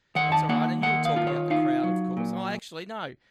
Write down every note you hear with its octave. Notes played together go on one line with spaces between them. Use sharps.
D#3 F#5
A5
A#3 F#5
D#3 F#5
F5
F4
C#5
D#4 F5
F#3
A#2